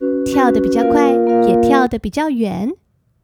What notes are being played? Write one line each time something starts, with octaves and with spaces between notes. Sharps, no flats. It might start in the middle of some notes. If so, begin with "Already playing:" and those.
Already playing: C#4 F#4 B4
C#4 F#4 B4
A#3 F4 A#4 F5
A#3 F4 A#4 F5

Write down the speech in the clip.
跳得比较快，也跳得比较远。